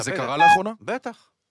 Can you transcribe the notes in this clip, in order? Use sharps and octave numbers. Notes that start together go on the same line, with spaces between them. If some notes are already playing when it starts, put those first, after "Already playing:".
G#5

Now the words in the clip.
וזה קרה לאחרונה? בטח,